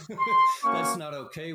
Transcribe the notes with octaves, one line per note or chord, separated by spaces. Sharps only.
C6
A#3 C#4 F#4 C#6